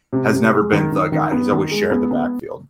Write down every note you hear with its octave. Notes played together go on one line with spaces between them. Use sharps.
C3
C3
G#3
D#3
D#3
D#3
B3
D#3
G#3
B3
B3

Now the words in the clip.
has never been the guy. He's always shared the backfield.